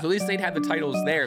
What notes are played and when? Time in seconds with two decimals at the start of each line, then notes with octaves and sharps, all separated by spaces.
0.20 F#3 D5
0.57 D4
0.94 F#3 D#5